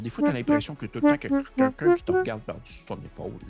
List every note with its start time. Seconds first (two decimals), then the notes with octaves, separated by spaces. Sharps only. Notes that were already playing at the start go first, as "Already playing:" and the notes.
0.20 D4
0.47 D4
1.02 D4
1.29 C#4
1.57 C4
1.84 F4
2.08 F4
2.12 F#4